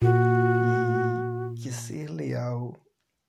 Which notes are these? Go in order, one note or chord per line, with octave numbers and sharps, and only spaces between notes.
A#2 F#4